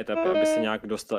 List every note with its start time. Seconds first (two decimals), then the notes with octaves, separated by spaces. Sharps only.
0.15 E4
0.25 F#3
0.34 D#4